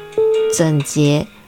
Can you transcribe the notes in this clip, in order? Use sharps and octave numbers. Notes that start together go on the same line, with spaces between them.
A4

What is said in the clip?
整洁，